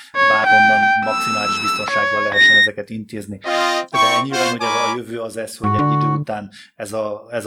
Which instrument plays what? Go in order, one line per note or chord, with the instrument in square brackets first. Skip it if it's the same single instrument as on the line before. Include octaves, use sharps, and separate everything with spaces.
[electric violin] C#5
G5
E6
C#5
A#6
[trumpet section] C4 F4 D#5
C4 E4 G5 C#6
F4 F#4 C5
G#3 A#4 C#5 G#5 B5 D6
[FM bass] G#2 [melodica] F#4
[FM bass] D3